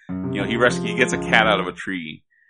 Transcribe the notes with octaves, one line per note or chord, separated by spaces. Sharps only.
F#2
C3
C#2
C3
F3
G#3
F3
C#2
F3
D2